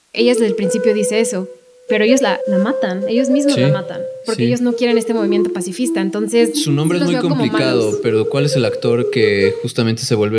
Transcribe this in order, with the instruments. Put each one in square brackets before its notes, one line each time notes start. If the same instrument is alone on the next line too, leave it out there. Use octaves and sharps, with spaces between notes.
[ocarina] F4
A4
A#4
B4
B4
C#5
C5
C5
C5
C#5
D5
C#5
C5
A#4
A4
E4
F4
E4
D#4
D4
E4
D#4
D4
D4
C#4
D4
E4
G4
G#4
A4
A#4
B4
C5
B4
A4
G#4
A4
A#4